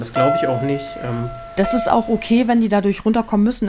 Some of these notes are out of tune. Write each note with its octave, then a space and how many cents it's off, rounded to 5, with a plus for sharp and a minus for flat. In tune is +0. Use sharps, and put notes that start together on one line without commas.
E5 +40
E5 +40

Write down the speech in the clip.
Das glaube ich auch nicht. Ähm, Das ist auch okay, wenn die dadurch runterkommen müssen.